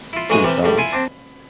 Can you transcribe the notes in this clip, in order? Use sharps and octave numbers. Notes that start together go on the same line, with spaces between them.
E4 F4
A1 C#3 E3 F#3 G#3 D#6
C3 E3 G3
C#2 A2 G3
E4 F4 G#5
C4 D4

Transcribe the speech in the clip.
two sons,